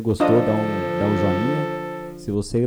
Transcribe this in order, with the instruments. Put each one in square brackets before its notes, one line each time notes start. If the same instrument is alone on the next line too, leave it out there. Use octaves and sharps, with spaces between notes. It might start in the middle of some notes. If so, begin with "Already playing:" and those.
[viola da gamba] D3 F3 [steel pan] D4 F4 D#5 [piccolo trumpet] A4 [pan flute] C5